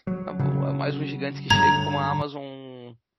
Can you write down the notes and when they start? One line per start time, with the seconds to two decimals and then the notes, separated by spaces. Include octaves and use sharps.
0.07 F#3
0.39 C#3 F#3
1.50 G2 D3 F#3 A#5 G#6